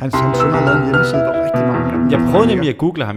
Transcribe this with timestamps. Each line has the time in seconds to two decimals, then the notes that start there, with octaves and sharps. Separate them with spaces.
0.13 C2 C6
0.33 B3
0.40 E6
0.54 C2
0.67 F6
0.74 C2
0.94 B3 F6
1.14 E4
1.34 E4
1.54 B2
1.74 E2
1.94 E2
2.14 E2
2.34 E2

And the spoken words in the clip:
Hans, hans søn har lavet en hjemmeside, hvor rigtig mange af dem... Jeg prøvede nemlig at google ham.